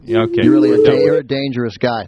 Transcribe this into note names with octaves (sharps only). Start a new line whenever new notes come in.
F4
D#4
G#4
A4
B4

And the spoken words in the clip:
Okay, You're really a da- you're a dangerous guy.